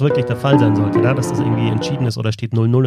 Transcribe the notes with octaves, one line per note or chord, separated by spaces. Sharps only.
B2 B4
B2
F2 D4
G#2
D3 F4
F3
D4
F3
B4